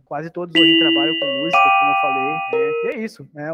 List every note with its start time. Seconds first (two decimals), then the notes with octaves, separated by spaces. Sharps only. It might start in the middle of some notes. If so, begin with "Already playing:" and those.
0.55 E4 B6 F7 F#7
1.22 C#5
1.53 F5 G5 D6 D#7
2.53 A#4